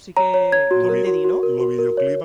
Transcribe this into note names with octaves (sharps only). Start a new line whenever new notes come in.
C#5 A#5
C#5
C#5 G#6
F#4
A#4
F#4
F#4
A#4
F#4
A#4
C#5